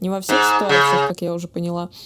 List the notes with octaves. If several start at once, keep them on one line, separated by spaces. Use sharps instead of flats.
G#2
C#3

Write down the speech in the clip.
Не во всех ситуациях, как я уже поняла,